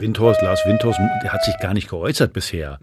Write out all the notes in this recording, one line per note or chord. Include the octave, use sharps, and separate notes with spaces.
D#5
F#5
E5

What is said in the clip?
Windhorst, Lars Windhorst, der hat sich gar nicht geäußert bisher.